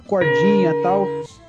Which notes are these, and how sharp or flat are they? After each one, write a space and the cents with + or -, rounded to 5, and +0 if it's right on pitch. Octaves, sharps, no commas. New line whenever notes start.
D3 -35 A#4 +35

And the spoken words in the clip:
cordinha e tal.